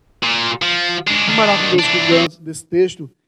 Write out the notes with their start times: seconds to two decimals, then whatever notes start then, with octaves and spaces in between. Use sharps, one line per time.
0.23 A#2
0.62 F3
1.07 G#3 D4
1.28 D#3 D4
1.79 E3 D4
2.11 F#3 C4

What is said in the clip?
Que maravilhoso, querido, antes desse texto,